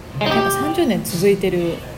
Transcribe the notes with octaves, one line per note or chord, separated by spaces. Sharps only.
G#3
D#4
G4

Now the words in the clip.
やっぱ30年続いてる